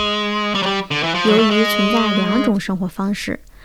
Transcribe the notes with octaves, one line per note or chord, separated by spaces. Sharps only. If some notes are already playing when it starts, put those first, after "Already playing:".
Already playing: G#3
G3
F#3
G3
D3
E3
F3
F#3
A3
G#3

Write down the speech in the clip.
由于存在两种生活方式，